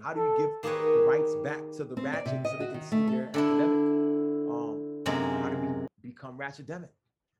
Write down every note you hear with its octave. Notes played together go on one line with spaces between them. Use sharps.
A4
D#3 A#3 G4 G#4 B4 C#5
C4
D5
C3
D#5
F#4
D#3
A3
A4
D3 D4 E4
F#2 C3 G#3 A#3